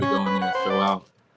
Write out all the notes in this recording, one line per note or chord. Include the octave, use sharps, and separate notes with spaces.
C#4
B4
F#5
C5
D5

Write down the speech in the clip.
to go in there and show out